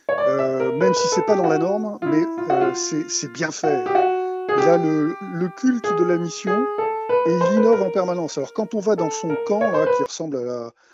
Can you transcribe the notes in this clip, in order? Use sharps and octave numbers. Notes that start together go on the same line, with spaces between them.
C#5
D5
E5
A#4
B4
B4
A4
G4
F#4
F4
E4
F4
F#4
F4
F#4
G4
F#4
G#4
G4
G#4
G#4
A4
B4
B4
C5
B4
A#4
A4
A#4
C#5
C5
B4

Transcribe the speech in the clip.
euh, même si c'est pas dans la norme, mais euh, c'est bien faire. Il a le, le, culte de la mission et il innove en permanence. Alors quand on va dans son camp là, qui ressemble à la,